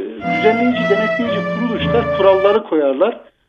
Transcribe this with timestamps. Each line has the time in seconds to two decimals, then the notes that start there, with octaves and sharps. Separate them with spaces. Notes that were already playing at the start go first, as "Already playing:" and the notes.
0.22 A#2 F3 G#3 B3 D4 F5
0.74 D3 F3 A#3 E5
1.26 A2 F3 G#3 D5
1.78 E2 C#3 E3 A3 D4 D5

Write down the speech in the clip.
düzenleyici, denetleyici kuruluşlar kuralları koyarlar.